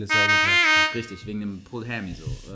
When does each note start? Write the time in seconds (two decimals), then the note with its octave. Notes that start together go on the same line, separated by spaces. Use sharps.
0.10 D#4
0.28 D#4
0.48 F4
0.65 D#4